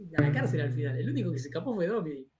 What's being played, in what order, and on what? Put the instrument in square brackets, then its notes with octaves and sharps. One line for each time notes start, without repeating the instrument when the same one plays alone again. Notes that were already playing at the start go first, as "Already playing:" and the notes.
[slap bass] B2 [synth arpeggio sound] D3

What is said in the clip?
la cárcel al final. El único que se escapó fue Dominic.